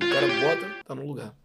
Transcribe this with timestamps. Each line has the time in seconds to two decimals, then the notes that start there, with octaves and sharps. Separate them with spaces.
0.02 F4
0.11 C#5
0.20 F4
0.29 G4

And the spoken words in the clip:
O cara bota, tá no lugar.